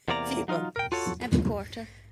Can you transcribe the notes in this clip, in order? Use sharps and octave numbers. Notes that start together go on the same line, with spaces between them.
E2 C3 A#3 D5 A#5
F#3 D#4 F4
A#4 G5
F4 F#4 A4 C#5